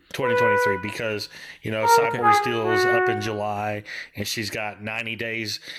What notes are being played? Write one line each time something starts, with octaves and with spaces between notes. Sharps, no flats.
B4
A#4
G#4
F#4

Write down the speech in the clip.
2023 because you know Cyborg's deal is up in July and she's got 90 days